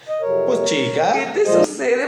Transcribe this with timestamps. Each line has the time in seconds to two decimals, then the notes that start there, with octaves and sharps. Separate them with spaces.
0.09 D#5
0.21 F2 C3 F#3 A#4 C#5
1.46 A#2 F3 G#3 C5 D#5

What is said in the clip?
Pues chica. ¿Qué te sucede?